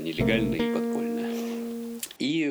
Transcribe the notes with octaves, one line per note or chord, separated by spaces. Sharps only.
A#1 C3 A3 A#3
A#3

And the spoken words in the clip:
нелегальное и подпольное. И,